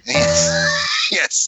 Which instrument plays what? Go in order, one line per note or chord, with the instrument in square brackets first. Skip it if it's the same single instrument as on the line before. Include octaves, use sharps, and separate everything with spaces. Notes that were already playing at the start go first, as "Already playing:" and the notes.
[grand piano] E2 D5